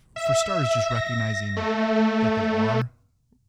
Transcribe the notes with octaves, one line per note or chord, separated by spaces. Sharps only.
E5
A#6
A3
A3